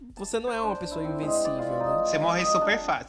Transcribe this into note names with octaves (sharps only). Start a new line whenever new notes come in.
A5
C5
D4
E4
C4
G#3
D5
F4
D#4
D#5
D4